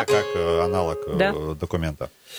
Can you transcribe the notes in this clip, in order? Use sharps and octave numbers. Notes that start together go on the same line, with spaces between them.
G#4 C5 C#5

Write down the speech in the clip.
да как э, аналог да. документа.